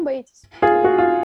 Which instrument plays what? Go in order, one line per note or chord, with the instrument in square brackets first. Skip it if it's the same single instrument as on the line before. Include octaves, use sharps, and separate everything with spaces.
[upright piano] F4 G#4
F#4
F4